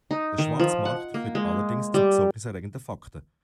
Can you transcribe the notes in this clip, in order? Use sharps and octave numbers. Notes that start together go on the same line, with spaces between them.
D#4
D#3
F3
F#5
A#3
G#3
G3